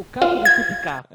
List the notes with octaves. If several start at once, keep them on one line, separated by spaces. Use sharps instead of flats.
F4
G#6